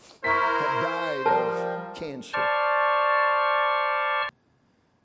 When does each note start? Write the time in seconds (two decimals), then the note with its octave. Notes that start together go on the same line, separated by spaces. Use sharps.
0.24 E4 A#4 C5 C#6 B6
1.26 F3 G3 A#4 A5
2.33 C5 D5 A5 C#6 F6